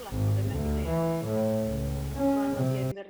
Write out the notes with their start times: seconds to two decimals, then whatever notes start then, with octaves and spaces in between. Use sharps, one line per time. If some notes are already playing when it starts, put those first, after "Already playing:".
0.11 G#1
0.51 D2
0.86 E3
1.25 A2
1.64 C#2
2.15 C#4
2.56 C3